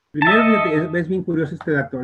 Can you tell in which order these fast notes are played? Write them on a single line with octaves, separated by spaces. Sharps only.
A5 E5 D#5 A4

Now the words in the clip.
Primero, fíjate, es, es bien curioso este dato.